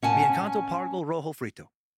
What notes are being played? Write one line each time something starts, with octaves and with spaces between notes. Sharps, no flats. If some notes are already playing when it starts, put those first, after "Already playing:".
C#4 F#5 G#5 A5